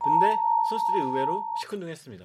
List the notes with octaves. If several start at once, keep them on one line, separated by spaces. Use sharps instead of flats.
A5 A#5